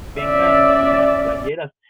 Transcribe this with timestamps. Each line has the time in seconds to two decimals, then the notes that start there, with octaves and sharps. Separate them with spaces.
0.17 C#4 D5 E5